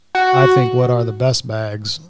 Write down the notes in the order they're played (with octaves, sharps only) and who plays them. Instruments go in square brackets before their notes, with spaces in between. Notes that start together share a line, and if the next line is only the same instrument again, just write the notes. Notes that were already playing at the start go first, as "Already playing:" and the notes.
[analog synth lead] F#4